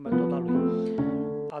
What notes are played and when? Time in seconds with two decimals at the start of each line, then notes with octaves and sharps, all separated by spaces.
0.06 A#3
0.11 F3 B3
0.48 B3
0.55 A3 C4
0.98 D3 C#4